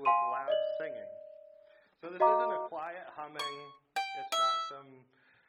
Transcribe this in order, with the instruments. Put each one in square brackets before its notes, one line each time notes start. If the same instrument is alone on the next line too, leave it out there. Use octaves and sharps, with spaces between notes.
[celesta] F5 G#5 C6 D#7
D5 D#5 F#7
F#4 D#5 F5 A#5 D6
[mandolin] C#6
G5
E5